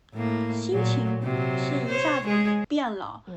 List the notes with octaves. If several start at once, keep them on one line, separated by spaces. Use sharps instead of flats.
A2 A#3
A#2 F#3
C3 F#3
C5 C#5
G#3 G#4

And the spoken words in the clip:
心情是一下子变了，